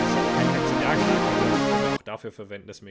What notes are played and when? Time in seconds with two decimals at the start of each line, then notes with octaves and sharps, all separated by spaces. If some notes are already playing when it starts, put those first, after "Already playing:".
Already playing: A#2 F3 A#3 D#4 G4
0.36 C3 F3 A#3 D#4
0.95 A#2 F3 G#3 D#4 G4
1.53 C#3 G#3 C#4 G#4